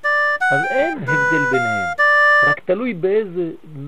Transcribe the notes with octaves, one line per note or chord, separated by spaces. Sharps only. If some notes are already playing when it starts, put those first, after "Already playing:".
D5
F#5
G5
B4
F5
D5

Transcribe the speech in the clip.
אז אין הבדל ביניהם, רק תלוי באיזה